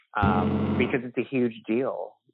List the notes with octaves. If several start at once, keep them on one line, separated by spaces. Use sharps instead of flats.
F#2 C#3 G#3 A3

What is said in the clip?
um, because it's a huge deal.